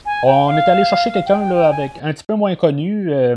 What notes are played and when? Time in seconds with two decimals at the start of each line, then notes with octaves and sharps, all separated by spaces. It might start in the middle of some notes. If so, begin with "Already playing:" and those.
0.06 G#5
0.26 G5
0.46 F5
1.26 G5
1.41 G5
1.55 G5
1.71 G#5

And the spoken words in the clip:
On est allé chercher quelqu'un avec un petit peu moins connu,